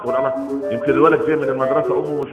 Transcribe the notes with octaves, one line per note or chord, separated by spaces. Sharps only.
E5
C#4
G#4
D5
E4
A4
A#4
C5
E5
F#4
A4